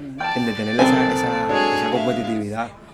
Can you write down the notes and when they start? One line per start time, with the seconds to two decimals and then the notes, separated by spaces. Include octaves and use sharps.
0.20 D5 G5 A5
0.79 B1 D#3 C4 A4 G#5
1.49 F#3 G#3 D4 G#4 C#5
1.94 E5 F5